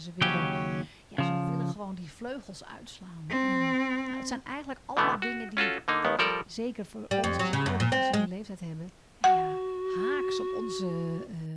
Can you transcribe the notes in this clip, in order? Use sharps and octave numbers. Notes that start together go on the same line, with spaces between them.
D#2 C#3 F#3 C#4 G4 G5
C#3 F3
C4
B2 D3 E3 A3 B3
F#4
C#4 F4 F#4 A4
D3 A#3 D#4
D#2 D#3 B3
F3 G3 A4 A#4 D5
G3
F2
F#3
C#3
F#2
A#2
C4
G#3
F#4 F#5